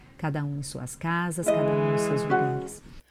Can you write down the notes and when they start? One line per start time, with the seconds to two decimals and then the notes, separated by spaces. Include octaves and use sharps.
1.46 E3 G#3 E4 D#5
2.30 C#4 F#4 F#5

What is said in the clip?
cada um em suas casas, cada um em seus lugares.